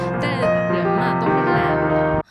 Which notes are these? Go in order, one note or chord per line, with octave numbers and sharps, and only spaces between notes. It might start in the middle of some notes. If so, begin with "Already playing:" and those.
Already playing: C2 F3 C5
A#2
F2 D#5
F3
G4
C3
D#3 G4
F4
D#2
D#4
D#3
D#4